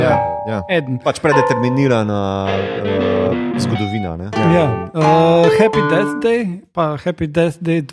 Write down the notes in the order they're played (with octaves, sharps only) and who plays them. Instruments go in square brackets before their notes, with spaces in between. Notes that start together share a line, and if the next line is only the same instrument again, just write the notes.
[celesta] D5 G5 G#5 A#5
B4 C5 A5 A#5 C6 A6
[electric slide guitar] G#4 A#4 C5 F5
A3 D4
B3 A4 C5
B3 F4
C3 F#3 A#3
F#5
[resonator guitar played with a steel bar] A3 G4
F2 C4 A#4 G#5
A4 C5
D3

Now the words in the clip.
ja. Ja. Eden. Pač predeterminirana uh, zgodovina. Ne? Ja. Ja. Uh, Happy Death Day, pa Happy Death Day 2.